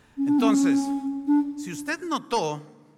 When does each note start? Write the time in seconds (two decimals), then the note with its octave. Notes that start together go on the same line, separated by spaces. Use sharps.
0.17 C#4
0.27 D4
0.39 B3
0.44 C#4
1.27 D4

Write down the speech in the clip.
Entonces, si usted notó